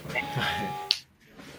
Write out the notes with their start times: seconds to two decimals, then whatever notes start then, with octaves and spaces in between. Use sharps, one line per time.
0.12 F2 D#3 D4 C#5 G#5
0.38 G4 F#5 G#5